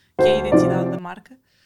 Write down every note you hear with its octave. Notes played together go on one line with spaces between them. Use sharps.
D2 C5
C3 F3 D5